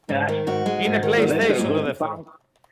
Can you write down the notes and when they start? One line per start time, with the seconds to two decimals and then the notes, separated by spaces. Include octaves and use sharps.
0.09 G#2
0.29 D#3
0.47 G#2 F#4
0.66 G#3
0.85 G#2
1.03 D#3
1.22 G#2
1.41 G#3
1.59 G#2